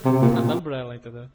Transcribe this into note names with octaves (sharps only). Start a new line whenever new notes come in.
C3
A#2